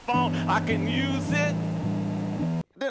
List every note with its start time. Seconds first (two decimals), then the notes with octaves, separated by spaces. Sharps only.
0.14 G2 E3 B3 D4
0.70 G2 E3 B3 D4
1.27 A2 E3 G3 D4
1.83 A2 E3 G3 D4
2.39 E3 B3 D4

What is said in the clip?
phone, I can use it. Then